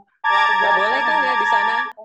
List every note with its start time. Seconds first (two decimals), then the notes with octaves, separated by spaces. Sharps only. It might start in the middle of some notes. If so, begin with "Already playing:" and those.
0.24 A5 A#5 D6 G#6 A6